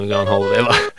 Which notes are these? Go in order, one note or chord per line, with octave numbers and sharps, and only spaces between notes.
D5
C#5
B4
G#4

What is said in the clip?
We go on holiday.